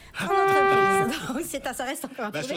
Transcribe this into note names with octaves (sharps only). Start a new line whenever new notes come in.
G4